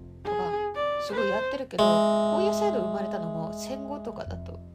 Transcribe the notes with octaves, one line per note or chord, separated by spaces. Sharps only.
G#4
D5
C5
G#3 E5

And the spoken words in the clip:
とかすごいやってるけどこういう制度生まれたのも戦後とかだと